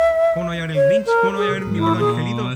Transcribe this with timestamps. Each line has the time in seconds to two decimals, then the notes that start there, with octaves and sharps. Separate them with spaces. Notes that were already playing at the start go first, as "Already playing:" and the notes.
Already playing: E5
0.75 C#5
1.06 A#4
1.37 G#4
1.79 E4
1.99 G#4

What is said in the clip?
¿Cómo no voy a ver el Grinch? ¿Cómo no voy a ver mi No, pobre angelito?